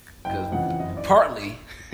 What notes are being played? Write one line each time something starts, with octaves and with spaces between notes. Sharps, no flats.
F#1 G5
F2 C#3 E3 F#5
F#1 D#5
D5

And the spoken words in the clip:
because partly.